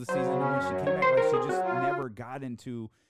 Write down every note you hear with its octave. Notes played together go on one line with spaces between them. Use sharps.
F#3 C5
C#3
C#4
F#2
F#3
F#3 C#5
D#3 C5
D#3 A#4
C4 G#4
F#3 F#4
F4